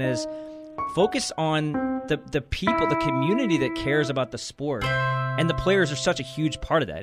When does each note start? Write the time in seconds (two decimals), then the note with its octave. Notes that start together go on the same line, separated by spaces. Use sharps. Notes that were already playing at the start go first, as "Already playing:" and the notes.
0.03 D#4
0.78 C#6
1.00 F#5
1.74 C4
2.67 E4
4.81 C3 C4 C5 E5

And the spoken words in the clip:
Is focus on the the people, the community that cares about the sport and the players are such a huge part of that.